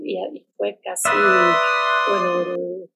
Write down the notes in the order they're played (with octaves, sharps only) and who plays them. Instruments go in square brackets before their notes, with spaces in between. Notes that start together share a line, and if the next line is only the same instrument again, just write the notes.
[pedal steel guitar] B4 E5 [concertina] D5 C6 D#6